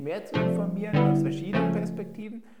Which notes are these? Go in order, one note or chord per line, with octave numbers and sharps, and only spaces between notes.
C3 F3 A3 D4
D3 G3 B3 E4
C#3 F3 A3 C#4